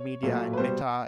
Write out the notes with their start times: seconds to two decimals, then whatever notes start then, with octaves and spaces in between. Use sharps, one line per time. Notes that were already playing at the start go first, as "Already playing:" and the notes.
Already playing: C#5
0.23 A#2 F#3 A3
0.53 B4
0.57 B2 G3 C5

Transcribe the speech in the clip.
media and Meta